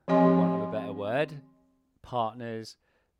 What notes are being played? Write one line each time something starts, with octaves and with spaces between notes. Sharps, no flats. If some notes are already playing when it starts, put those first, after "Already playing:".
F3 C4 G4 D#5 G#5 C6